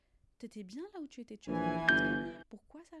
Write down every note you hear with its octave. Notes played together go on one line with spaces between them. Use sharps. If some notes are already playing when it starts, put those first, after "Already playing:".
A#1 E3 G#5
G1 G6